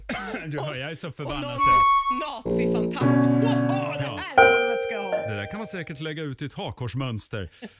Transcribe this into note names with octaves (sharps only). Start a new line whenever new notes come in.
C#6
A#1
B2 D3 C#4
A#4 C5 G5
D#5